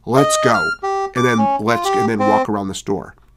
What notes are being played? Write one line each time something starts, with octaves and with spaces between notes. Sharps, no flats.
D#5
F6
G4
D6
C#4
F4
G4
C4